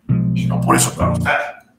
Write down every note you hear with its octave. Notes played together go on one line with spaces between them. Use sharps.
B1 B2 F3 G#3
F2 A#2 D3